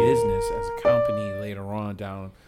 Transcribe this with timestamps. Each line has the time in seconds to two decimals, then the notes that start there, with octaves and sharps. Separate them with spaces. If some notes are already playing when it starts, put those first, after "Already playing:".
Already playing: A#4
0.85 D5